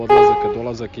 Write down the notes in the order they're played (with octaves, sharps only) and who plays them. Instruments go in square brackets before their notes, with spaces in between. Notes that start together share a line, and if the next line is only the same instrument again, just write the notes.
[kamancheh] G#4